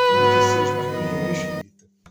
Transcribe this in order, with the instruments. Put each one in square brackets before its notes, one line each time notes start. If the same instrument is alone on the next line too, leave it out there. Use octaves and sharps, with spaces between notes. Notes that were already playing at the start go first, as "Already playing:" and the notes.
Already playing: [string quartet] B4
G#2 F#3 B3
F2 D#3 F#3 B3 D#5